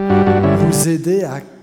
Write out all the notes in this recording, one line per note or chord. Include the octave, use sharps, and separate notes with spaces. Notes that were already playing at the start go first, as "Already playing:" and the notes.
Already playing: G3
G2 D4 F#4
G2 D4 F#4
D3 C#4 E4
G3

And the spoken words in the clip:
nous aider à